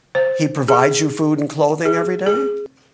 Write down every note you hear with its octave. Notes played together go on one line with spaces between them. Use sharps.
C5
G#4
G#4
G#4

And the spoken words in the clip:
he provides you food and clothing every day,